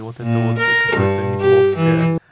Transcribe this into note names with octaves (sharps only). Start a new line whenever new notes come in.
A#2
A#4
G2
G4
E3